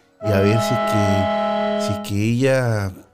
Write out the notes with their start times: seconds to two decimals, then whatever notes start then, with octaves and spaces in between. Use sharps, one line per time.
0.22 G#3 E5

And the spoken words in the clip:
y a ver si es que, si es que ella,